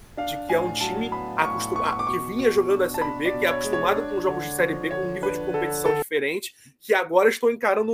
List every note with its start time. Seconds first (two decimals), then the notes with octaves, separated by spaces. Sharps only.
0.17 D4 F5
0.49 A2 G#5
0.81 F#3 A5
1.12 B3 B5
1.44 A2 C#6
1.75 B3 C#6
1.99 D6
2.07 B2 C#6
2.39 B2
2.70 D4
2.94 A5
3.01 D4 B5
3.26 D5
3.33 B2
3.49 C#5
3.64 G#3
3.73 C#5
3.96 D4
4.28 D3
4.60 F3
4.91 D3 C#5
5.22 D4 B4
5.54 D3 A4
5.85 D3 A4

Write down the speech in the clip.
de que é um time acostumado, que vinha jogando a Série B, que é acostumado com jogos de Série B, com um nível de competição diferente, que agora estou encarando